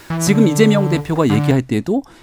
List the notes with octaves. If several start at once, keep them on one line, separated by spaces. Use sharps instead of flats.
E3
D3
D3